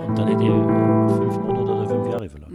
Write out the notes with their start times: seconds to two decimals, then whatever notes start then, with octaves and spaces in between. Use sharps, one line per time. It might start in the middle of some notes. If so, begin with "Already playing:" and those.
Already playing: E3
0.08 A2
0.28 G3
0.48 E3
0.69 A2
0.88 E3
1.09 G3
1.29 G4
1.49 G4
1.69 G4
1.89 B3